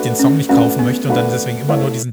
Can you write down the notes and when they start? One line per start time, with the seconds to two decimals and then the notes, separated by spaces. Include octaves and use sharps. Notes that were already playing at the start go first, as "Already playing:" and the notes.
Already playing: A3 D4 F#4 B4
0.19 C#4
0.49 A3 C#4 D4 F#4 B4
0.79 B3
1.09 A3 D4 F#4 B4
1.68 A3 E4 A4 C#5 E5